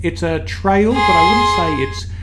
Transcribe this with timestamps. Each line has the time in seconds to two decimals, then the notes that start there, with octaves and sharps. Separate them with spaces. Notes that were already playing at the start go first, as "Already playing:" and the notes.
0.93 G#4 C6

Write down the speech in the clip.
It's a trail, but I wouldn't say it's